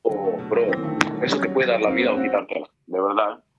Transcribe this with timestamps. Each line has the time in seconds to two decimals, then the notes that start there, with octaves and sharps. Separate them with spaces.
0.09 D3 F#3
0.24 A3
0.38 B2
0.53 F#3
0.68 E3 C4
0.77 D#3
0.83 D3 A3
0.94 B2 D#3
1.13 F#3
1.27 G3 C#4
1.43 F#3
1.57 F#3
1.72 F#3
1.87 A#3 C4
2.00 B3 C#4
2.14 C4 F#4